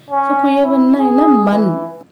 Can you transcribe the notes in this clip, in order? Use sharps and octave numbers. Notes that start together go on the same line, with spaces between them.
C#4
E4
G#4
E3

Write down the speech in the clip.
ஸோ குயவன்னா என்ன? மண்.